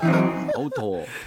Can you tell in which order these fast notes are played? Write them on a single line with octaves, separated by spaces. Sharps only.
E3 D#4 C4 F#3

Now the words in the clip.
어우 더워.